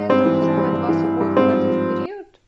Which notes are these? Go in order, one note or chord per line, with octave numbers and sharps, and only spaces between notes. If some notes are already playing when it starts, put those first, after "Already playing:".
Already playing: G#2
G2 C4
E3
E3
G2
G2
E3
E3
G2
G#2 C4
F3
F3